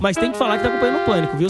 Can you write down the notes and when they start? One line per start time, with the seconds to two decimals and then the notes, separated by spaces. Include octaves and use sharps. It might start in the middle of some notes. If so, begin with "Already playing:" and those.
0.16 G#3 E4
0.31 G#3
0.45 G#3 F4 G4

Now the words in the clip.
mas tem que falar que tá acompanhando o pânico, viu?